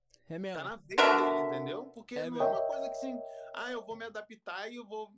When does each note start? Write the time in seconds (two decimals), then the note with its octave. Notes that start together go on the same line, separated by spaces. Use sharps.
0.98 B2 D3 A#4 E5
2.40 A#4 C#5 D#5 E5 G5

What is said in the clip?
É mesmo. Tá na veia dele, entendeu? Porque É não é mesmo. uma coisa que assim. Ah, eu vou me adaptar e eu vou.